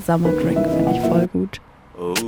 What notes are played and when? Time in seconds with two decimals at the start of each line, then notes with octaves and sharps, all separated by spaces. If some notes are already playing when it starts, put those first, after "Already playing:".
0.25 D#2 B4
0.40 C#3 E3
0.56 D#2 E5
0.67 E5
0.71 C#3 E3 D#5
0.87 A#2 F#5
1.03 F#3 A#3 E4 E5